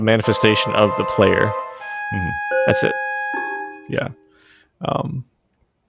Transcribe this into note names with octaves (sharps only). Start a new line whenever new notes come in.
B4 C5 D#5 E5 A5 C6
G#5
C5
D#4 G4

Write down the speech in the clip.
manifestation of the player. Mhm. That's it. yeah. Um,